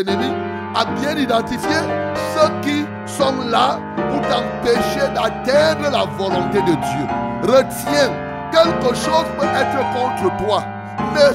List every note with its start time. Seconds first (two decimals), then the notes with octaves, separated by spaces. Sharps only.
0.07 G2 F3 G#3 F4
0.19 G4
0.30 F4
0.86 F2 D#3 G#3
1.63 G2 D3 G3 D#4 G4
1.89 D5 F5
2.15 C5 D#5
2.41 G#2 F3 G#3
3.19 F2 D#3 G#3
3.97 D2 D3 F3 G#3 A#4 D5
4.14 F5
4.23 C5 D#5
4.74 D2 D3 F3 G#3 D#5 G5
5.53 G2 D3 G#3
6.31 D2 C3 F3 G#3 F5 G#5
6.57 G5 A#5
6.82 F5 G#5
7.08 C2 A#2 G3 F5 G#5
7.86 F2 D3 G3 D5 F5
8.64 D#2 D3 F3 G#3 C5 D#5
9.04 C5 D#5
9.43 G#2 F3 G#3 D#5 G5
9.61 F5 G#5
9.81 G5 A#5
10.00 G5 A#5
10.20 G#2 G3
10.98 D#2 D3 G#3 G#5 C6